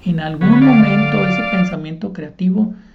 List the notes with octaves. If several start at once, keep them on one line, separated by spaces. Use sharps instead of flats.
D3 B3 C#4
D5 F5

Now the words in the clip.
En algún momento ese pensamiento creativo